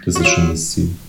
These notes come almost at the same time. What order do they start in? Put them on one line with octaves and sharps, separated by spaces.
F#4 F4 F#3